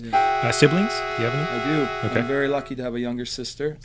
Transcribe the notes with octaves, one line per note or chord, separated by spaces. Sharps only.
F#4 G#4 E5 G5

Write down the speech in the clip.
Yeah. Uh, siblings? Do you have any? I do. Okay. I'm very lucky to have a younger sister.